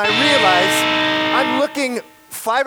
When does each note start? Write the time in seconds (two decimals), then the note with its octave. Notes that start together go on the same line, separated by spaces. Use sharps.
0.05 D#4 A4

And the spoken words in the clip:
I realized I'm looking five